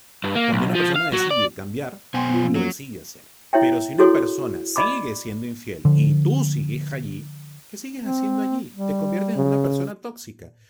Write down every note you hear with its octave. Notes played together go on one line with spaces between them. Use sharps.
G2
A#3
B1
F3
F5
F#3
D5
B2 B3 C5 G5 G#5 C6
B3 F4
F3 A#3 C#4
F#3
E4 C#5 E5 G5
E4 F#4 G#4 A4 C#5
D5 D#5 B5 D6
D3 F3
C4
G3
C#3